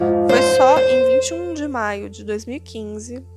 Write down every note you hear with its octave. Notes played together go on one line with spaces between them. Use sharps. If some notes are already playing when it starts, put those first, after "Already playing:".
Already playing: G#2 F3
C5
C5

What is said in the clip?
Foi só em 21 de maio de 2015,